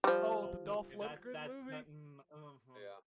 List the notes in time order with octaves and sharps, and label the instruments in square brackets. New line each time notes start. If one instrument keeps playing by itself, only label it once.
[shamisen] F3 G3